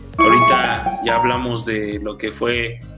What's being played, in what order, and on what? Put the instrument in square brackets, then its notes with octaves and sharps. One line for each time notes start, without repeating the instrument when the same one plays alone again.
[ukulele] E4 [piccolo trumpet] C#6
[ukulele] G#4
E5
G5
G#5
G5
A#5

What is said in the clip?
Ahorita ya hablamos de lo que fue